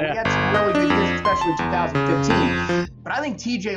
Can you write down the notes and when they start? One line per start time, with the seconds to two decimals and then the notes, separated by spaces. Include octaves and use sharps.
0.25 G1
0.54 D#5
0.75 D4
0.90 F2
1.25 C6
1.41 A5
1.59 E2
1.95 C#3
2.30 F2
2.69 F3